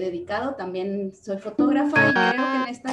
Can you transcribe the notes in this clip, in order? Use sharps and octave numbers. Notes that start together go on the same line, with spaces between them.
D4
A2 C#3 G#6 D#7
F#3 A#3 G5
C4